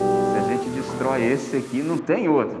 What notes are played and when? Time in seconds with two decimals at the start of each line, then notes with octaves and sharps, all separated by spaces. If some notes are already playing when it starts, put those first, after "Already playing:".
Already playing: B1 B2 G3 G4
0.64 E2 B2 G3 A4